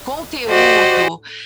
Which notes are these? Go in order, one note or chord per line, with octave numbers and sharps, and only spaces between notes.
F#4 G4 C5 D5 D#5